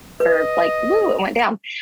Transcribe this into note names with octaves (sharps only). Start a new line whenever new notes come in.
B4 D#5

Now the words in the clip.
for like, woo, it went down.